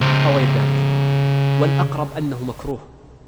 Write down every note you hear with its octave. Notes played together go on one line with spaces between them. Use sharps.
C#3 C5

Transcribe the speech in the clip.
أو غير ذلك. والأقرب أنه مكروه